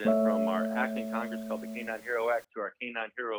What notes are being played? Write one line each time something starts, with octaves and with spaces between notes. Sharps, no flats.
A3 C#5 E5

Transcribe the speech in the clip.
in from our act in Congress called the Canine Hero Act to our Canine Hero